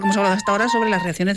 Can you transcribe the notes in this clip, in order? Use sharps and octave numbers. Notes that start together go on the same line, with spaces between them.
A5
A#5
C6
A#5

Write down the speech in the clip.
que hemos hablado hasta ahora sobre las reacciones